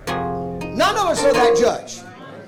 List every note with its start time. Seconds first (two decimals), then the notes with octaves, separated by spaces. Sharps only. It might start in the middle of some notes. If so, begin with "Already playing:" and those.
0.07 F2 C3 F3 F#4 G#4
0.61 D#4
1.16 C4 D4 A4 A#4
1.34 A#3 D#4 F4 C#5 D5